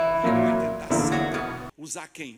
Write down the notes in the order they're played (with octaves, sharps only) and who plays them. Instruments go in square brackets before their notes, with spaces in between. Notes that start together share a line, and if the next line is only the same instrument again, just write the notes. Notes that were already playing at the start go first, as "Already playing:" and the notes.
Already playing: [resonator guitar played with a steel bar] E3 E4
[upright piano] A#2 F#3 A#3
E2 D3 A#3 E4
[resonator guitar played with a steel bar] F#3 F#4
B2 B3